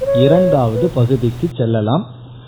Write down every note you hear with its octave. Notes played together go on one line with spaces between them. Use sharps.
C5
C#5
B4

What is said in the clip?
இரண்டாவது பகுதிக்கு செல்லலாம்.